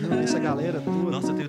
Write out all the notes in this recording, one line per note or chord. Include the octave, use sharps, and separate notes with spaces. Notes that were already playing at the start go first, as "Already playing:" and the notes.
Already playing: G#3
B2 F#4
D#4
C#3 C#4
F#3
F#3 D#4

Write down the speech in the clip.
reunir essa galera toda. Nossa, eu tenho